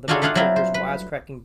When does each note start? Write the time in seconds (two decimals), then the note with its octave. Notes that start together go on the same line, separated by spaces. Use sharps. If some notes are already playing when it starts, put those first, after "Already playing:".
0.08 D4 D#4 F4 F#4 G#4 A4
0.22 A3 D4 F4 G#4 F5 F#5
0.35 F#3 G3 C4 E4 F4
0.56 C5
0.74 B4